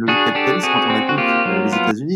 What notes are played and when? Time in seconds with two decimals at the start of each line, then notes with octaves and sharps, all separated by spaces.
0.08 D4 F#4 G#4
0.35 D4 G4 A4
0.63 C4 F#4 G#4
0.90 C4
1.09 F#4
1.18 A#3 F4 G4
1.45 F#3
1.72 B3 F4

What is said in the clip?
logique capitaliste quand on a conquis euh, les États-Unis.